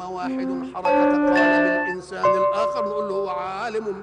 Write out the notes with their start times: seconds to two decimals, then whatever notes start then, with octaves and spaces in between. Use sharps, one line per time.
0.22 C4
0.85 D4 C5 C#5 A5
1.23 C5 C#5
1.36 E5 A6 E7
2.24 D5 C6